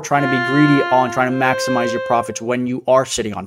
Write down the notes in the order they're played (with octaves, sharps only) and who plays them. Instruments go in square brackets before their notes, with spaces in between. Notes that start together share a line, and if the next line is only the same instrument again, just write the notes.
[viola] F4
C5